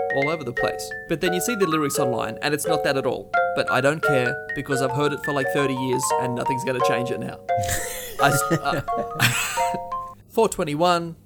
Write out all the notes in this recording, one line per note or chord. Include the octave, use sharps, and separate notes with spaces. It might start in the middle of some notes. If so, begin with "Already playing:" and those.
Already playing: A#4 C#5 F#5
A#6
C7
A4 C5 F#5 A#6
A6
A4 D#5 F#5 F#6
F6
C#6
D#6
A4 C#5 F#5
A4 C5 F#5
C5 F5 F6
F6
A4 D#5 F#5 F6
F#6
A#6
A#4 F5 F#6
A5
F6
A6
A#4 C#5 F#5 A6
C6
A#5
A5
C6
A#4 D#5 F#5 A#5
A#5
A#4 C#5 F#5 C6
C5 F5
A4 C#5 F#5 D#6
F6
D#6
F6
A#4 F5 C#6
D#6
F6
C5 F5 A#5
C6